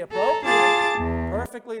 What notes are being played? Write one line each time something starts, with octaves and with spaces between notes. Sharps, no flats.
A4 A#5
F4 G#4 A5 D6 A6
E2